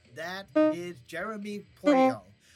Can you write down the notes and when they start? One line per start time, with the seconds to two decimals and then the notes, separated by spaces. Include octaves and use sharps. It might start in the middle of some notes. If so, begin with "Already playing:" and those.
0.56 D#4
1.87 D4
1.94 C4